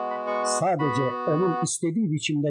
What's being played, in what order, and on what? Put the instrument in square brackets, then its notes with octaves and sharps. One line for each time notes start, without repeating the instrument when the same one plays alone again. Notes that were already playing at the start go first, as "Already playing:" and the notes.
Already playing: [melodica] G#3 B3 F#4
B5
C#6
B3 F#4 B5